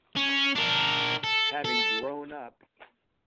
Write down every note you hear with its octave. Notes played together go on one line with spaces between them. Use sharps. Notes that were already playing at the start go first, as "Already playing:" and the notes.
C#4
D4 A#4
A4
A4